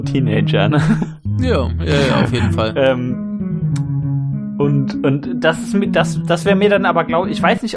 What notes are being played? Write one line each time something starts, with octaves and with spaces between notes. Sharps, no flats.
C#3
D#3
D#3
G#2
E2
D#3
C#3
B2
A#2
F#2
E3
G#3
F#3
E3
D#3
C#3
C#3
C#3
G#3
G#3
C#4
B3
A#3
F#3
E3
E3
F#3
G#3
B3
A#3
G#3
F#3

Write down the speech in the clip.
Teenager, ne? Ja, ja, ja, auf jeden Fall. ähm, und, und das ist mir, das, das wäre mir dann aber, glaube ich, weiß nicht,